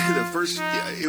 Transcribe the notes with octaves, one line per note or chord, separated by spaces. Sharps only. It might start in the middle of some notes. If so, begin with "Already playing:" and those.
Already playing: F3 F4
D#4